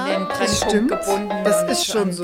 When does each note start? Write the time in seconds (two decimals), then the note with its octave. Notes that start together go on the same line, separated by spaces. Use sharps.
0.10 D4
0.30 C#4
0.45 C#5
0.62 A5
0.92 E5
1.10 G#4
1.30 G#3
1.46 D#5
1.68 F4